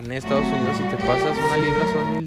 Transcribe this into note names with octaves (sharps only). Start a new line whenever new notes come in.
C3 F#3 A3 F#4
A2 G3
A#2 F#3 A3 G4
C3 G3 A#4
A#2 F#3 A3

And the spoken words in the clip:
en Estados Unidos si te pasas una Sí. libra son mil